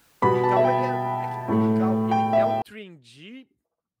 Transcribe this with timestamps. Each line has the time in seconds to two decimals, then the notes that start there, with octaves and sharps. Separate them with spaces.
0.22 B2 G3 B3 B5
0.44 A5
0.56 E5
0.65 G5
1.48 A2 A3
2.11 G5
2.33 E5